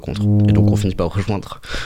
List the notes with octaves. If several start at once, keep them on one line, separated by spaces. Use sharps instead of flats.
G#2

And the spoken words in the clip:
contre. Et donc, on finit par rejoindre